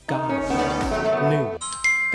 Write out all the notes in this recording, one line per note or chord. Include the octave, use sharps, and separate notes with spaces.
D#4
D#3
C#4
D#3 B3
C#4
B3
F#3
A3
A3 B3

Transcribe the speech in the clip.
2019 1.